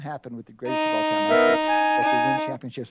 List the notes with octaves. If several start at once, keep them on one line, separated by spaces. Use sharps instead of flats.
D#4
B3 A#4 E5
G#5
D#4